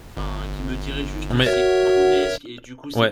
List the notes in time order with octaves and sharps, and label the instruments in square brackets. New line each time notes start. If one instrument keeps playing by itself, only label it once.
[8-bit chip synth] G1
[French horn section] F#4 [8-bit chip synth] A#4 C#5 E5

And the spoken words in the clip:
Enfin, qui me dirait juste Mais- que c'est clownesque et du coup c'est Ouais.